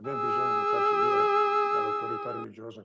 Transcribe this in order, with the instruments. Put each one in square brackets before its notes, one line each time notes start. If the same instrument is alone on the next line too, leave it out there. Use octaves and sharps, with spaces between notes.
[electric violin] G#4 E6